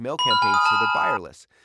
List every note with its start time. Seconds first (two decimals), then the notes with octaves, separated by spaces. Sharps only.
0.19 B5
0.31 F6
0.42 G#5
0.54 D#6
0.66 A5